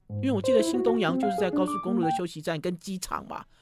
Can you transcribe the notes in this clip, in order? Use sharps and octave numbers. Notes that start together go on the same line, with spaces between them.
G#2
C5
E4
F#4
F#4
C4
F5
G#4
D4
D6
A#3
G5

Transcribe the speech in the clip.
因为我记得新东阳就是在高速公路的休息站跟机场嘛，